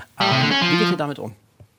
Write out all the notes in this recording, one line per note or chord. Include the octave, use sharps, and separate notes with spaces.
G3
C3
D3
C#4
F3